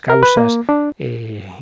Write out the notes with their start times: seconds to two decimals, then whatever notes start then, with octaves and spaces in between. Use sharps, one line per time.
0.10 A#4
0.23 B4
0.37 A#3
0.69 D4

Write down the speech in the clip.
causas eh,